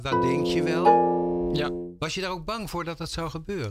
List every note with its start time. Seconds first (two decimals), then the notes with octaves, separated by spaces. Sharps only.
0.12 F2 B4 B5
0.85 A#4 D5 G#5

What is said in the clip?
Wat denk je wel? Ja, Was je daar ook bang voor dat dat zou gebeuren?